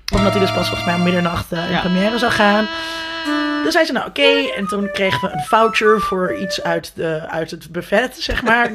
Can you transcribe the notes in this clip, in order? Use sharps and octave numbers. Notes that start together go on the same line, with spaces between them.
A2 D#4 E5 F5 D6 F6
E4
D4
A#4
C5
D#6
D5
B5
F#5
E6
D6
D5
D5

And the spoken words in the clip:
Omdat hij dus pas volgens mij om middernacht in Ja. première zou gaan. Dus zei ze, nou oké. En toen kregen we een voucher voor iets uit, de, uit het buffet, zeg maar.